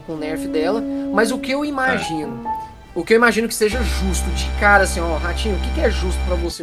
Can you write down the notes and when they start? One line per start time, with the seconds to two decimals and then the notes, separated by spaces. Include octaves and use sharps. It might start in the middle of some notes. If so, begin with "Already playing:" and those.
0.18 C#4
1.85 G5
2.02 G#5
2.23 A#3
2.45 A5
3.71 C2 G5